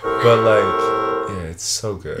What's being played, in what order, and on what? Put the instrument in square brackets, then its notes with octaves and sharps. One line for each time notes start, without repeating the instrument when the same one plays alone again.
[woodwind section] C2 A2 A#4 C5 E5 C#6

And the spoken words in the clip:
but like, yeah, it's so good.